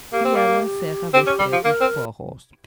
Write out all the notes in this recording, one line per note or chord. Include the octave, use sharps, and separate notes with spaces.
A#3 G4
C4
A#3
C4 G4
C#4
G3
F3
A#3 A#4
C4